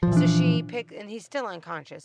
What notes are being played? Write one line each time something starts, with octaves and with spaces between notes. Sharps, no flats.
A#2 E3 F3 D4